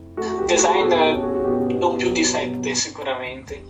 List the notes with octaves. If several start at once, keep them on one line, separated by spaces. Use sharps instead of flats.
A3 F#4
G4
A3
F#4 G#4
B2 G4 A4
F#4
G4
C#4
F#4 G#4
F#4
B2 G4
B2
F#3
B2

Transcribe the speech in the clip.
design non più di 7 sicuramente.